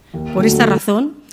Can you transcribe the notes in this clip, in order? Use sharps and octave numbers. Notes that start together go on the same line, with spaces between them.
D#2
D3 F#3 A3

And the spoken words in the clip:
Por esta razón,